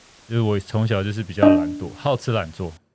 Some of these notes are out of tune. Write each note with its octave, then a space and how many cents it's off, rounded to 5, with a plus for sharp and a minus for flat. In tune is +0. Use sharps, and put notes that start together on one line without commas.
D4 -15 D#5 +0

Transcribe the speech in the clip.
就是我从小就是比较懒惰，好吃懒做，